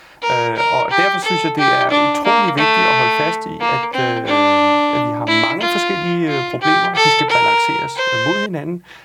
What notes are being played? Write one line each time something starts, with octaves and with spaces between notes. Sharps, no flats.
A#4
A#4
G4
A4
G4
D4
A#3
A3
A#3
C4
D4
E4
F4
F4
G4
A4
A#4
C5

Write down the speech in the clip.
Øh, og derfor synes jeg, det er utrolig vigtigt at holde fast i, at, øh, at vi har mange forskellige øh, problemer, og de skal balanceres mod hinanden.